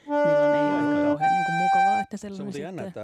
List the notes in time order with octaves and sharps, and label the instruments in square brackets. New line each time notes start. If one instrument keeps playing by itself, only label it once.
[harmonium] D4
G5